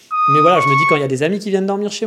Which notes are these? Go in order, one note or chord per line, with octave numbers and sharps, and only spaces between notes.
D#6
C#6